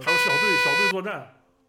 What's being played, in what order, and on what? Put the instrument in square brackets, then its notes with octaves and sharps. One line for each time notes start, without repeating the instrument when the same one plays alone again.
[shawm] B4
B4